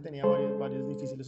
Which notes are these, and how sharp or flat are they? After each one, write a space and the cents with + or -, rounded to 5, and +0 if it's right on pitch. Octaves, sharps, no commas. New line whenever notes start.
G#3 -35 A4 -35 C5 -10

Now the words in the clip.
tenía varios, varios difíciles.